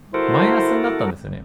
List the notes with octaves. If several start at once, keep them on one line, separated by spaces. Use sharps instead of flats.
E4 F#4 A4 A#4 C5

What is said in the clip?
マイナスになったんですよね。